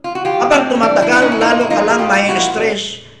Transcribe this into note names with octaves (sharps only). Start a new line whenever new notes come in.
F4
F#4
E3 F4 G4
A3 C4 C#4
C#4
E3 D4
D4 E4
A3 C4
C#4 D#4
E4
A2 D#4 F4
E4
F3 A#3 D#4 F4
G#4
A2 F4 G4
F3 A#3 E4 F#4
C3 D4